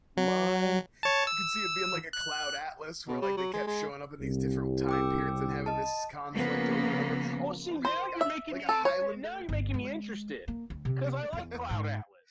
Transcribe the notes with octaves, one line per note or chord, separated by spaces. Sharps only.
F#3
C#5 A5
E6
F#6
B2
G3
F#3
G#3
G#3
C2
G5 D6 E6
D#5 A5
C#3 F3 A#3 B3
C5
E5
A4
C#5
G1
G#3
A#3
D2
C3
E2
G#2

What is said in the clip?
my! you could see it being like a cloud atlas where like they kept showing up in these different time periods and having this conflict over and over. Well, Almost see, now like you're a, making like me now you're making me interested. because I like Cloud Atlas.